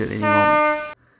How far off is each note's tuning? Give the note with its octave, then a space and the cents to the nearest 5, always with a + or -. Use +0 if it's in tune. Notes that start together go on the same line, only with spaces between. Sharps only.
D4 +45